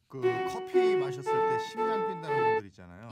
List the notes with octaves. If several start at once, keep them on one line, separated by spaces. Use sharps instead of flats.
F#4
F#4
A4
A4
A4